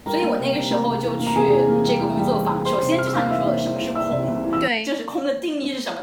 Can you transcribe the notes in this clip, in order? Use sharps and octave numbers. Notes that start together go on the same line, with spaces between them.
G3 A#4 A#5
A#3
C3
C3
A#3 A#4 A#5
C3
E2
A#3
A#5
C3 G#4 G#5
E2
A#3
G3
E2
G3
G3
E2
E3 C5 C6
C3
C3 F6
E6
A#3 F5 F6
E3 E5 E6
A#3
E3
C2
E3 E5 E6
C3
C2
E3
E6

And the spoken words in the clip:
所以我那个时候就去这个工作坊。首先就像你说的，什么是空？对，就是空的定义是什么？